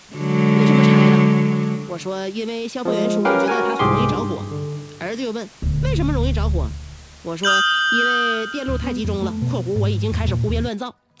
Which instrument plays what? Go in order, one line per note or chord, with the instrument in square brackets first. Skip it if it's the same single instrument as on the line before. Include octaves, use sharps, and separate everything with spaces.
[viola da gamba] D3 F#3 G#3
[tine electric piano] F3 G#3
C#4 G4 A#4 B4 F5 G5
F#4 A#4 G#5
C2 G#2 G4 G#4 C6
G2
D3
[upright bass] D#1 D2
[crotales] D#6 F6 G6 F#7
[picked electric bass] D1
B3
F2
A3
B2
G#2
E2
A#2
D#2